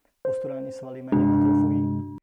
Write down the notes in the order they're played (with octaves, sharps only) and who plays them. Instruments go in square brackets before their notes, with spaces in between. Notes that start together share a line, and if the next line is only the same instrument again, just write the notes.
[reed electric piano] C5
[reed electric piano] G2 C3 G#3 [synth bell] D4